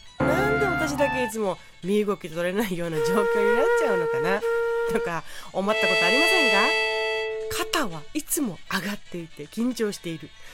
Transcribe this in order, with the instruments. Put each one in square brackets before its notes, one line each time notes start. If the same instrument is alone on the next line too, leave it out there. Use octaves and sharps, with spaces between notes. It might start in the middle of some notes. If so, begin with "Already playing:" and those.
[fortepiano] D2 C3 F3 [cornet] F5
[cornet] A5
[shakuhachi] A#4
A#4
[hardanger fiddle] A4 E5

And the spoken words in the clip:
なんで私だけいつも身動き取れないような状況になっちゃうのかな？とか思ったことありませんか？肩はいつも上がっていて緊張している。